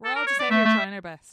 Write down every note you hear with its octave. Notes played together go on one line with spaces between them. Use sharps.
A4
A#4
C#5
D5
A3 E5
A3